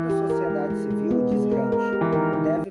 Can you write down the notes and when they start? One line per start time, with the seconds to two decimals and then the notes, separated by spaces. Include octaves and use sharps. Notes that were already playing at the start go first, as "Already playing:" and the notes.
Already playing: E3
0.10 G4
0.30 A#4
0.50 G#3
0.70 G#3
0.91 G#3
1.11 B3
1.32 G#3
1.52 A#4
1.72 A#4
1.93 G4
2.01 E3
2.13 D#3 A#4
2.33 D#3 A#4